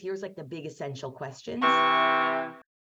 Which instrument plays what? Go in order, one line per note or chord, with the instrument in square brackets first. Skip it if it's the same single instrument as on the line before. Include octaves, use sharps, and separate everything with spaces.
[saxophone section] C3 E3 [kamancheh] C#6